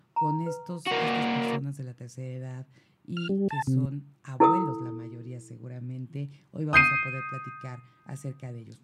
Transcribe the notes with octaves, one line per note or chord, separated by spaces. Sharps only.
A#5
B4
A#3 F#4
F6
G3
A5
C3
E4 A4 A#4 D#6
D#6 G6 C7 D#7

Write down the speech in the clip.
con estos, estas personas de la tercera edad y que son abuelos la mayoría seguramente. Hoy vamos a poder platicar acerca de ellos.